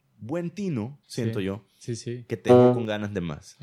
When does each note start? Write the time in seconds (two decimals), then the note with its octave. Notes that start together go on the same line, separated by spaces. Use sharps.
2.49 B2